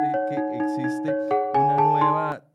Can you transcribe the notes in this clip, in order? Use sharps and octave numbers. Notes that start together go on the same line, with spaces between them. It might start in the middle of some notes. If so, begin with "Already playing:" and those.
Already playing: D#4 F#5
C#5
D#4
D#4
D#4
C#5
G#4 F#5
G#4 G#5
G#4 A5
D#4 C6